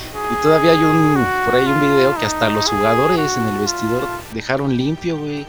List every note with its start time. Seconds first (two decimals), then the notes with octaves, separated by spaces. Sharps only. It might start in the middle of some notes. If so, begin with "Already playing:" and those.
0.16 G#4
1.16 F#4
1.67 F4
2.16 D#4
2.67 G#4
3.17 F#4
3.67 F4